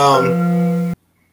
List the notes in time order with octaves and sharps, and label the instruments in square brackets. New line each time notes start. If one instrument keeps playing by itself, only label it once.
[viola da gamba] F3 [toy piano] B4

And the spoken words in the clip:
Um,